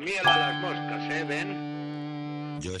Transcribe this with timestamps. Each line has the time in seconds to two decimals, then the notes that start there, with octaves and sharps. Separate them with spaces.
0.24 D3 F#5 G5 D6 G#6 G7